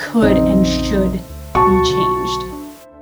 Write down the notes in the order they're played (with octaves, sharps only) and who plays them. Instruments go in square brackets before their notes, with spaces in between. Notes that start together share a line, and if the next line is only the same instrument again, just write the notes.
[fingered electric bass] A#1 F2 C#3 [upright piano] C4 [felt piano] D#4
[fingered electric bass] B1 [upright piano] F#4 [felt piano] A5 C#6